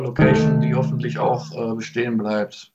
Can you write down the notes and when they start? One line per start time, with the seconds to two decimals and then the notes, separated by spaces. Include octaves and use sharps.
0.19 D#3 A3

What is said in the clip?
Location, die hoffentlich auch äh, bestehen bleibt.